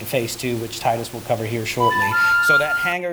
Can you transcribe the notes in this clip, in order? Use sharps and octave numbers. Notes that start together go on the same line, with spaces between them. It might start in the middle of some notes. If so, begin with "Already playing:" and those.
B5
A6
A5
F6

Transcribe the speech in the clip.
to phase two, which Titus will cover here shortly. So that hangar